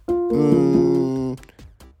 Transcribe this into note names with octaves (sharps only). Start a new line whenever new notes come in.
F4
A#3
F3
F3